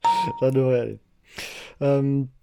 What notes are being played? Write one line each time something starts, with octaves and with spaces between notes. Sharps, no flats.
A#5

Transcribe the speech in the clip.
Ça devrait aller. Euh,